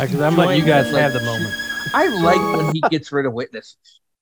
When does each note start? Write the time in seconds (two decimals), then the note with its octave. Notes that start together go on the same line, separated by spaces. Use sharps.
0.15 G4
0.61 A#3 D4 G#6
2.23 E3 G3 G#4 C#6